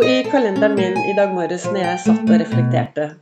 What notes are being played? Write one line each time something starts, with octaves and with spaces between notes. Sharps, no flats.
D#5
A4
C#4
A#3
G#5
F3
G5
A3
A3
B2